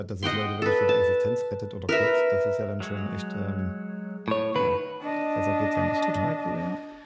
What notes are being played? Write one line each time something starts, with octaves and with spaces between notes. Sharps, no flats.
D#5 F#5 G5 C6
A4 B4
A5
A#4 B4 E5
F#3 G#3 C#5
A2 C#5
D#3 A3 F#4 B4
D4 D#5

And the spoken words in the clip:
hat, dass es Leute wirklich vor der Existenz rettet oder Clubs. Das ist ja dann schon echt, ähm, ja, besser geht's ja nicht. Total ne? cool, ja.